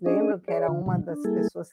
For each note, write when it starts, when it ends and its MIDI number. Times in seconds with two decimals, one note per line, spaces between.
0.06 0.31 61
0.06 0.31 62
0.06 0.31 68
0.06 0.31 75
0.48 0.67 68
0.48 0.67 73
0.48 0.67 74
0.68 0.82 50
0.68 0.82 65
0.86 1.01 47
0.86 1.01 50
0.86 1.01 52
0.86 1.01 53
0.86 1.01 55
1.10 1.24 62
1.25 1.48 55
1.25 1.48 58
1.25 1.48 64
1.25 1.48 68
1.25 1.48 69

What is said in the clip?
lembram que era uma das pessoas